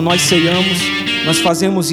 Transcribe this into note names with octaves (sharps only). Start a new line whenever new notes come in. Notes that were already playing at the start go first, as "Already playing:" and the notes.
D3
D#3
F3
G3
A#3